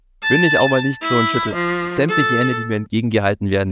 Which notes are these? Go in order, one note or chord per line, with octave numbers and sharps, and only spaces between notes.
A5
E4
F3
A4